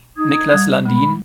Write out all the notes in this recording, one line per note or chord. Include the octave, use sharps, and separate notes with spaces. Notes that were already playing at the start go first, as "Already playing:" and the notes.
D#4 D#6 G#6
G3
G#3 B5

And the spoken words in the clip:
Niklas Landin.